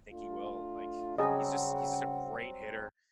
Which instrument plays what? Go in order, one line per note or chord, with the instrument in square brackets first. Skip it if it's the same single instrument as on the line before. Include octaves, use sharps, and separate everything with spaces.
[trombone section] A3 D4 F4
[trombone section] C#3 [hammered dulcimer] F#3 G3 C4 [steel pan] G#4 D#5 [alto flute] F#5